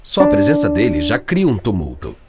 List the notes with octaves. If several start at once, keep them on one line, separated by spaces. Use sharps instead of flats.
D4